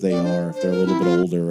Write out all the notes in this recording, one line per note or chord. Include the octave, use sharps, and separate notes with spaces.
C4 D5
D4 C5
C5
A#4
C4 E4
F4